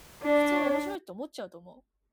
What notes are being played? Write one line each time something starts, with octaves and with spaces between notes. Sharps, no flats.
D4 D5
C#5